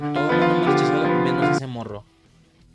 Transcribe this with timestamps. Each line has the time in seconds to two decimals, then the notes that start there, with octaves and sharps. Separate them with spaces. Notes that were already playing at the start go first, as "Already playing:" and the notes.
Already playing: D3
0.16 F4
0.29 F3 B3
0.42 F4
0.67 D3 G4
1.05 F3 B3
1.42 D3 F4